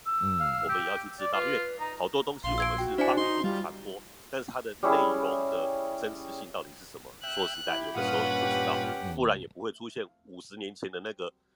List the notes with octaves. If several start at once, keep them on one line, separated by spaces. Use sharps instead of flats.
E6
F5
G4
D5
F4 B4
D#4 A#5
A#1 F5 C6
E6 G#6 D7
F#4 G5
D4 E4 C5 G#5
D#4 C6
G3 F4
G3 C#4 E4 G#4
E5 G5 F#6
E4 G4
G2 A#2 C#4 F4 B4 F5 F#5 D#6
G4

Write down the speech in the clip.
嗯，我们也要去知道，因为好多东西我们是帮助传播，但是它的内容的真实性到底是什么？说实在，有的时候也不知道，嗯不然也不会出现五十年前的那个